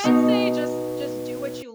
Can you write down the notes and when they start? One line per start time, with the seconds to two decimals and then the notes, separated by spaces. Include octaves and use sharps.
0.04 B2 D#4